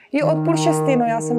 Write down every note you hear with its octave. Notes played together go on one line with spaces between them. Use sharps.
D#3
D#3